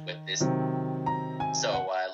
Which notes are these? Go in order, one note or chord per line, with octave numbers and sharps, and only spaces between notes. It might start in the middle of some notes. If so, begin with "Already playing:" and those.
Already playing: D#3
C3 D#3 F#3 C4
A#5
G#5
F#5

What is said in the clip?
it with this. So uh,